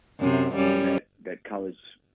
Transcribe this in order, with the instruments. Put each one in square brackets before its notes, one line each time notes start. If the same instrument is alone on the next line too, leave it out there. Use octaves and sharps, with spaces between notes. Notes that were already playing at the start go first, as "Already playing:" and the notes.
[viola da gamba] F#2 C3
F#2 G3 C#4